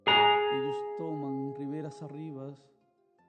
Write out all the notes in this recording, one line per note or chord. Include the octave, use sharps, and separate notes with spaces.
G#4 A#5